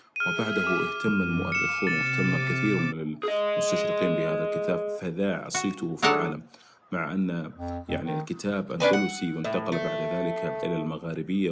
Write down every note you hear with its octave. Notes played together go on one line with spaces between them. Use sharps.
G#4 E5 F6 D#7
D6
F#2
F5 C#7 E7
C3 D6 A6
G#4 D#5
F#4
F#3 G#3 D4 A4 A#4 F#5
F2
F2
D#3
C#4 D4 B4 G#5
F#5
A2
A3